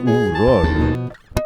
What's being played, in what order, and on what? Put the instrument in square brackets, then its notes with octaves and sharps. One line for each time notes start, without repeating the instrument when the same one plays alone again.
[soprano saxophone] G#4
A5
[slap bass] D#2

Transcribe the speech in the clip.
orörd.